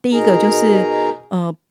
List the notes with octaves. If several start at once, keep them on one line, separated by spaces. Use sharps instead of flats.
B2 D#4 G#4 A#4 A#5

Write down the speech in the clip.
第一个就是呃。